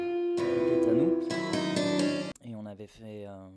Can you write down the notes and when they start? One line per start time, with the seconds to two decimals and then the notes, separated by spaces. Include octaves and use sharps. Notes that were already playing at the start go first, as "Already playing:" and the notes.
Already playing: F4
0.37 E2 C3 E3
1.30 F#2 D#3 F#3 E4
1.53 D#4
1.76 D4
1.99 C#4